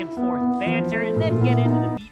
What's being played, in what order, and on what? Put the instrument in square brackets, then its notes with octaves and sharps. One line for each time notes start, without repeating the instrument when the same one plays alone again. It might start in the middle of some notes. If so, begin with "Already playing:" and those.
Already playing: [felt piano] E4
B3
B3
F3
A3
A#2
F4
B3 E4
B3 D#4